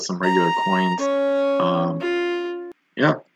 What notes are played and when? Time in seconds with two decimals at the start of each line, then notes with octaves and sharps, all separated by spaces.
0.23 A#5
0.99 C#4 C#5
2.01 F4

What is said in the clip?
some regular coins. Um, yeah,